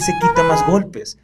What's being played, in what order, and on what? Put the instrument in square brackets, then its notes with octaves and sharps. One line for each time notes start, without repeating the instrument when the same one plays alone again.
[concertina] G#5
A#4
B4
G#4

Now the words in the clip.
se quita más golpes.